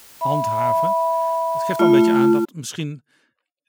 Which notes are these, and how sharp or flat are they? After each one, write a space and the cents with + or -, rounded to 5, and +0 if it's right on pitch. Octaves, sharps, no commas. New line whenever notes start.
E5 +0 B5 -10
A3 +0 F4 -30